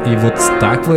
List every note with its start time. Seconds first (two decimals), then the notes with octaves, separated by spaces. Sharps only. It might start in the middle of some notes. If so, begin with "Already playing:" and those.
Already playing: D#3 F#3 A3 C4
0.37 F4